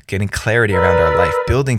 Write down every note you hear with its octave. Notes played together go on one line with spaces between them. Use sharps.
A#4 B4 D5 E6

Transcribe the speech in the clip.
getting clarity around our life, building